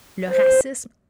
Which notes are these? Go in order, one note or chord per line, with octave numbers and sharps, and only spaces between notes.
C5